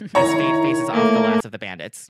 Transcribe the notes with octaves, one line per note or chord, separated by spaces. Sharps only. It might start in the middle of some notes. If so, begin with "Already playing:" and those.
D#3 E4 C#5 A#5
A3 A#3